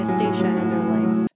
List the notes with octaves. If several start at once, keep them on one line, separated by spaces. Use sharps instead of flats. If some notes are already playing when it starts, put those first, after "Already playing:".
Already playing: A2 G#5
F#3
A2
F#3
A2
F#3
A2
F#3